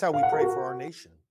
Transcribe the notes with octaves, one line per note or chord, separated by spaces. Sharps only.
F5
F#5
A#4
F#4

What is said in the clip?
how we pray for our nation,